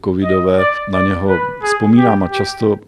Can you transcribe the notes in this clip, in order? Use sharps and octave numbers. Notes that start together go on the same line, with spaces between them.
D#5
D5
D5
B4
G#4
G4
G4